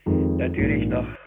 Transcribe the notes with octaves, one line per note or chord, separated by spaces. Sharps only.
F2 D#3 G#3
A#1 G#2 D#3